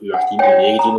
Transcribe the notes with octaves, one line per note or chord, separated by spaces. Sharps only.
F#5
C#5 G5
A#5